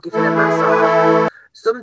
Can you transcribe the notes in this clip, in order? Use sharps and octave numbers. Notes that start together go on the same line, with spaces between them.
E3 A3 E4 A4
G#4
A4
B4
A4